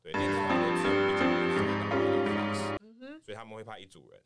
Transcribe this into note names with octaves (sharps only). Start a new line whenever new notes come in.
G2
F3 C4
G2
F3 C4
G#2
G3 C#4 F4
G#2